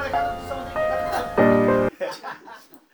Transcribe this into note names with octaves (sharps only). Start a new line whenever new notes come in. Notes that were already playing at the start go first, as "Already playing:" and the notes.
Already playing: F2
F5
D#5
A#2 G3 D4 D#5
C5